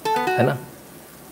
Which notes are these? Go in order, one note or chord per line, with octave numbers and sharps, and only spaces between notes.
A4
B3
F#4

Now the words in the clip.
है ना?